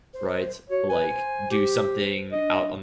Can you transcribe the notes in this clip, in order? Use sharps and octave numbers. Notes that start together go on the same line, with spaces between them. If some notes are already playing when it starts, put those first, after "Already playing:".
C5
F#4 C#5
B4 G#5
C5
G4
D4 D#5